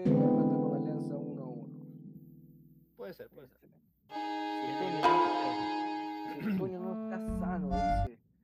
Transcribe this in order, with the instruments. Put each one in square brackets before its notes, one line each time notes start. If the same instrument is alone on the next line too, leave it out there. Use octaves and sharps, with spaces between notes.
[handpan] D3 E3 G#3 B3 C4
[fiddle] D#4 G#4
[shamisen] F3 F4 B5
[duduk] A3
[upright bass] F#3
[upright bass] D3 G3 [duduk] D4 [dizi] F5
[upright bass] G1